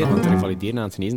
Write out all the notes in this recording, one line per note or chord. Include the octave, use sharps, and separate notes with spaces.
C#3
G#3
A#3
F3
F#2